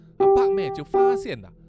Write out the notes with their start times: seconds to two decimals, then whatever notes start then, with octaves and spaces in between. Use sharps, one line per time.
0.20 G4
0.94 G4